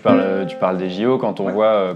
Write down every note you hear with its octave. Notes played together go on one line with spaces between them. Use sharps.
C4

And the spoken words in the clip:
parles, tu parles des JO quand on voit,